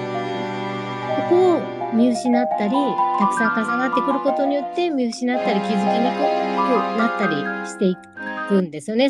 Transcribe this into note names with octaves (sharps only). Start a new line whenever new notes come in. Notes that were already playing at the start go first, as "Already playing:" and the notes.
Already playing: B2 G3 D4
F5
G#5
D#5 G5
F5 G#5
D#5
F5
G#5
D#5 G5
F3 B3 D4 F4 F5 G#5
G5 B5
G5 B5
C6
B5 D6
G6
D6 F6
D6 F6
B5 D6
G#5 C6
D#5 G5
F5
F5
G3 C4 F4 G#4 D#5 G5
F5 G#5
D#5 G5
F5 G#5
D#5 G5
F5
B5 D6
C6 D#6
D6 F6
D#6 G6
F6 G#6
G#3 C4 D#4 G6
G#6
D#6 G6